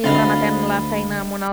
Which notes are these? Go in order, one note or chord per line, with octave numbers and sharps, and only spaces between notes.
D2 D3 C4 D#4 F5 B5 C6 A6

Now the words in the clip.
i rematem la feina amb una